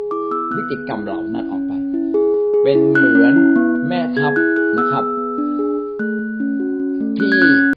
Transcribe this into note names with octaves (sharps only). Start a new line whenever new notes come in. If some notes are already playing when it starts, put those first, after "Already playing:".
Already playing: G#4
E4 D6
B3 E6
B3 F#6
G#4
E4
E4
C#4
C#4
C#4
E4
G#4
G#4
G#4
E4
C#4 F#6
C#4
E4
B3
B3
B3
G#4 G#6
E4 F#6
G#4 F#6
B3 E6
G#4
B3
D4
G#4
G#4
A3 F#6
A3
C#4
F#4
C#4
A3
C#4 F#6
G#6
C#4 F#6